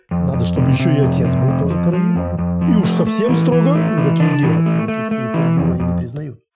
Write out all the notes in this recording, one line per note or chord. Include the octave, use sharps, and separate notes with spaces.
F2
F2
C3
C3
F2
C3
F2
F3
F3
F2
F2
F3
A3
A3
E3
E3
A3
E3
D4
E3
A3
A3
A3
E3
F2
F2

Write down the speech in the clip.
Надо, чтобы еще и отец был тоже караимом. И уж совсем строго никаких геров, никаких, никакого гюра они не признают.